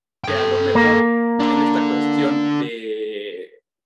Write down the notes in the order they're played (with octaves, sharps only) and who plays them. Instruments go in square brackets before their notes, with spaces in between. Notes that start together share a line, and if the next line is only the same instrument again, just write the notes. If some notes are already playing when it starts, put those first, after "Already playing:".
[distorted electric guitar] A4 G5
[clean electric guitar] A#3
[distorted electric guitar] D3 D4